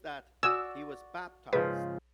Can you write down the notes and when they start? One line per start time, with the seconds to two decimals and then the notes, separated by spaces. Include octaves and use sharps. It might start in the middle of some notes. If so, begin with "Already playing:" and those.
0.43 F#4 D5 G#5 D#6 E6
1.53 G#2 C#3 F3 B4